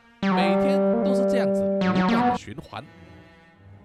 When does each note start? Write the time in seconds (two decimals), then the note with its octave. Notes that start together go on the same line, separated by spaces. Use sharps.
0.23 G3
0.31 F#3
0.41 G3
0.93 A#3
1.02 G3
1.81 F#3
1.95 F#3
2.09 A#3
2.19 B3